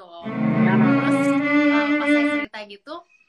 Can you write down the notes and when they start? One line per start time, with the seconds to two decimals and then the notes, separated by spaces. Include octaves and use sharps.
0.25 C3 D#3 F#3 A3
0.54 A3
0.84 C#4
1.43 D4
2.02 D4